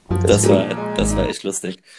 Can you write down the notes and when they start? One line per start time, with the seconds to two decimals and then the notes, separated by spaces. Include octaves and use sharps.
0.10 F#2 F3 F#3
0.32 G#2 G#3
0.44 A#2
0.77 G#3
0.99 G#1 G#2
1.10 D#4